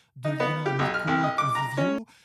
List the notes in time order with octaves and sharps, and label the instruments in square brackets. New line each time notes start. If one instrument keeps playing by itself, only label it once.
[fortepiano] D#4
B3
G4
B1
F6
C2
D#5
D6
A#5
C#4